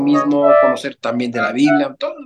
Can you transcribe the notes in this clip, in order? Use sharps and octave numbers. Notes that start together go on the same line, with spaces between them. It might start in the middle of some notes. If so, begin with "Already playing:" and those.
Already playing: D2 C#3 E3
C#5 D#5
D5 E5
D#5 F5
E5 F#5